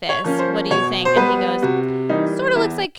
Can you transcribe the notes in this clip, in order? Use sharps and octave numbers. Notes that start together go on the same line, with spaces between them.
C#5
F3 A#3 C#4
C5
B2 C#5
C5
G3 B3 B4
C3 F#4
E3 G3 A#3 D#4
E2 E4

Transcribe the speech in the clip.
this. What do you think? And he goes sort of looks like